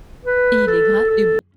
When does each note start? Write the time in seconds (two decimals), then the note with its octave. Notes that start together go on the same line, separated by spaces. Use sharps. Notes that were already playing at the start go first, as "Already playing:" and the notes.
0.25 B4
0.67 A4
1.10 A4